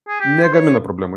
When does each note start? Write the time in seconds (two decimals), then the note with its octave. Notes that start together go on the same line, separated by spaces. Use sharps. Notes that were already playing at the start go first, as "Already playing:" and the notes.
0.08 G#4
0.20 G4
0.43 C5
0.54 C#5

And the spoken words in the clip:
Negamina problemų.